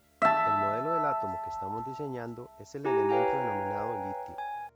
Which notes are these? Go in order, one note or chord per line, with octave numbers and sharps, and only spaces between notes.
E5 A5
E4 G4 G#5 A#5
B4 C#5 F5 G5 G#5 A#5
G#5